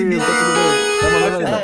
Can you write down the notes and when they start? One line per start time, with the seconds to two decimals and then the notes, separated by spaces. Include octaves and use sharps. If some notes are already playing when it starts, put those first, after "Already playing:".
0.19 A#3 D#4 B4 F#5
0.56 G#4
0.98 A4 A5 E6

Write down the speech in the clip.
tranquilo, tá aí. tudo bem. É uma normalidade.